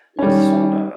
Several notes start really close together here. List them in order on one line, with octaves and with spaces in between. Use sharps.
C#4 G3 D#3